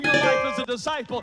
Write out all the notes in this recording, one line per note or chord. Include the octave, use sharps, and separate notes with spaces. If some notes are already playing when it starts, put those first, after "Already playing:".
G#5
D5
C5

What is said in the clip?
your life as a disciple